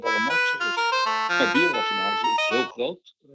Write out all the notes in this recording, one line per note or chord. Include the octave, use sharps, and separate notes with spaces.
E4
B4
F4
A#4
C5
A3
F3
B4
A4
A#5
D#5
F#4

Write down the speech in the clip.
waar een markt voor is. Maar bioraffinage is heel groot.